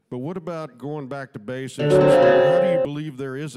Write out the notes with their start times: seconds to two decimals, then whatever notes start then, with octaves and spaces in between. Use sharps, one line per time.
1.79 D3
1.90 F#3
2.01 C4
2.12 C#3
2.22 C4